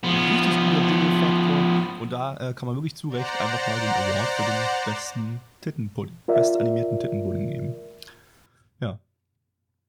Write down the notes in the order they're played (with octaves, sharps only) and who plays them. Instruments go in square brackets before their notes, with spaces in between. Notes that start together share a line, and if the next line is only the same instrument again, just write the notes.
[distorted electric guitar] F3 B3
[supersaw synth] C5 D5 F#5 A#5
[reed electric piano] F4 A#4 D5 E5